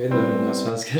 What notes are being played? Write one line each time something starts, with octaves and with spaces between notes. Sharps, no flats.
G3 B3 C4 E4 B4 D5